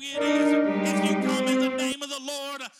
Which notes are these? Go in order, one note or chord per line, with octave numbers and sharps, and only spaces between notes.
D4 D#4 A#4
G3 G#3 D#4 G4
C4